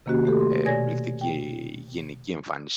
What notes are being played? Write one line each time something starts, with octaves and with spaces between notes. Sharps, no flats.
C3 D#3 A#3 C#4 F#4 G4
A3 G4 A4
C6
B2 C#5 D5 G#5 G#6 A#6
G5